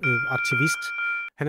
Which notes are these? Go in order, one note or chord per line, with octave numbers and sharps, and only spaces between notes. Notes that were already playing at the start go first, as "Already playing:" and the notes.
F6 D7
F6
F6
F6
F6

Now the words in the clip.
øh, aktivist. Han